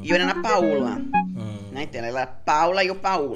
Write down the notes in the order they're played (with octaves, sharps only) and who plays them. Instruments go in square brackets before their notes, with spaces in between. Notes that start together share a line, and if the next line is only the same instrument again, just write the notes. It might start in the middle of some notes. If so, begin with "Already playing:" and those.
[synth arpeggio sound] F#3 [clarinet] D4
[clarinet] C#4
F4
B4
[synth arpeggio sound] G#3 [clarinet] C#5
[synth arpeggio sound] B3
C#4
[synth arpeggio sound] F#3 [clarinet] G#5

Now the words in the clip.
e eu era Ana Paula. Hum. Né? Então, ela era Paula e eu Paula.